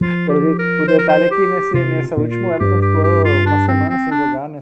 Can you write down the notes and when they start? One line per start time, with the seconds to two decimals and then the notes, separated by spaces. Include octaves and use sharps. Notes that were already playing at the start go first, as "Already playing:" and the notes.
0.01 F3 F4
0.29 G4
0.59 A#4
0.88 C5
0.99 A#4
1.09 C5
1.31 G4
1.74 C3 F4
2.17 A#2
2.31 F4
2.60 G2 G4
2.82 G4
3.04 G4
3.24 F4
3.46 D4
3.68 C4
3.90 C4
4.11 D4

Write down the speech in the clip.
Pelo jeito- O detalhe é que nesse, nessa última o Everton ficou uma semana sem jogar, né?